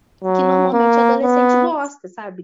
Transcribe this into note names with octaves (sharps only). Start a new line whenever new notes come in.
F#3
A#3
B3